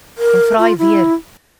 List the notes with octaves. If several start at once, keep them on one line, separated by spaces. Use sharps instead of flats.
A#4
F4
E4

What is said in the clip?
kom vra hy weer: